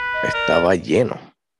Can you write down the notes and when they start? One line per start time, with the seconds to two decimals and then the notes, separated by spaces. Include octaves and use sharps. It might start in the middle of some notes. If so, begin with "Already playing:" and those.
Already playing: B4
0.14 D#5
0.33 A#4 D5